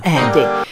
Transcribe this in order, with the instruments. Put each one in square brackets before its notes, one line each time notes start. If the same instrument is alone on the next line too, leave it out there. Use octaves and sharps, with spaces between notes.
[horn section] D3 G3 A#3 C4 D#4